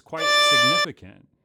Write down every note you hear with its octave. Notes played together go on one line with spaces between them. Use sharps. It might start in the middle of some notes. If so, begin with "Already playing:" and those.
D5 A6